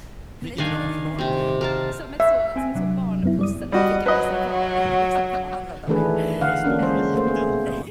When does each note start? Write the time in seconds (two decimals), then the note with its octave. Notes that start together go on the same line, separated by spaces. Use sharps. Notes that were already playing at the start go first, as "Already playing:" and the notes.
0.58 D#3 D4 F5 G#5
1.19 C3 C4
1.61 A#4 F5 A5
2.20 E5
2.56 C4 G5 G#5
2.75 C3 F#3 D4
3.23 F#2 B3 E4
3.39 G3 D5 D#6
3.72 G3 F#4 D#5
4.06 F#3 B4 D#5
5.87 D#3 E3 A3 D4 G#4 B4
6.41 D3 F5 F#5
6.64 A#3 C#4 D4
6.79 G#3 C5
7.14 A3 A#3 C5
7.27 B3 G#4